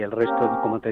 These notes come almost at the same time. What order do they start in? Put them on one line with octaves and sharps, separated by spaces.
A#4 G4 C#4 A#3 C4